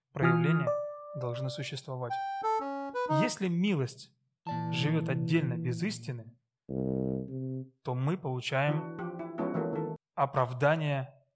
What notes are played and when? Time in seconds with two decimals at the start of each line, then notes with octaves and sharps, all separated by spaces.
0.22 E3 F4 G#5 D#6 F6
0.67 D5
2.10 G5
2.43 A4
2.61 C#4
2.94 B4
3.08 D#4
4.47 A#2 E3 D5 A5
6.69 C2
7.28 C3
8.67 E3 D4 F#4
8.99 F3 G4
9.19 E4
9.38 F3 G#3 B3 C#4 E4 F#4
9.54 E3 F#3 A#3 A4
9.73 D#3 A4